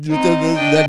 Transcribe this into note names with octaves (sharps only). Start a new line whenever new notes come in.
C4 D#4
D4 D#5 G5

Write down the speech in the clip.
vet du, det er